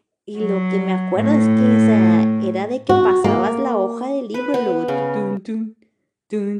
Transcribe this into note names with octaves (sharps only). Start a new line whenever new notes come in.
F#3
A2
F#4
A#3
B4
B3
C#3